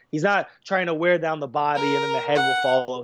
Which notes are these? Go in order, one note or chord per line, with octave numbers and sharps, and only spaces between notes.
A#4
F#5